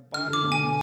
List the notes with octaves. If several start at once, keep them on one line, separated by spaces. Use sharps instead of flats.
D3 F6
D3
D6
B2
G#5
B2